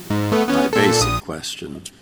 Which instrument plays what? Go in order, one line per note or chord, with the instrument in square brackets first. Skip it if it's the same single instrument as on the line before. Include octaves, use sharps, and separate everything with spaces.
[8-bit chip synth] G#2
A3 B3
B3 C#4
A#2 A4
A#1 D#6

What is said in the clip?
my basic question.